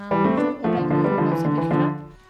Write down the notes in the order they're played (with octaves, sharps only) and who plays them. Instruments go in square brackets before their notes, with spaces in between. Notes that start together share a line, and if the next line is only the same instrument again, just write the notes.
[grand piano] E3 G3
A3 C4
B3 D4
F3 A3
D3 F3
D3 F3
G3 B3
D3 F3
E3
D3
E3
D3 F3